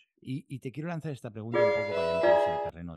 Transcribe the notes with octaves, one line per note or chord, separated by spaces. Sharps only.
F4 G#4 D5 F5
B4 E5
F4 G#4 D5 A#5